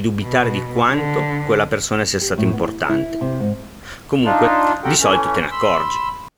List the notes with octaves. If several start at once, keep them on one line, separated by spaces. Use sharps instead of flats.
B2
D3
G4
A2
B3
E4
C3
G#2
D4 D#4 F4
F#4 G4 A4 A#4 F#5 G5
E3 A3 C#4
B5 C6 E6